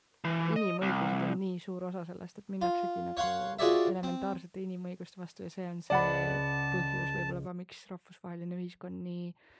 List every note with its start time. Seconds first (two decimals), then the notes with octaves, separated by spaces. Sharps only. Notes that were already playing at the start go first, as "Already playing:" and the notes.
0.24 E3
0.56 D#5
0.82 C2
2.61 F4
3.17 C#5 F5 F#5 C6
3.59 F4 F#4 G#4 C#5 D5 E5
4.03 C4
5.90 C#2 D5 F#5 A5 B5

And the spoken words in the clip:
inimõigused on nii suur osa sellest, et minnaksegi nagu elementaarsete inimõiguste vastu ja see on see põhjus võib-olla ka, miks rahvusvaheline ühiskond nii